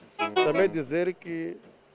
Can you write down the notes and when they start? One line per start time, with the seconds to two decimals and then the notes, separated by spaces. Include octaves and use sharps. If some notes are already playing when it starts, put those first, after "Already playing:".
0.18 G#2 E4 G#4
0.36 E3 D#4 F#4
0.53 G#2 C#4 E4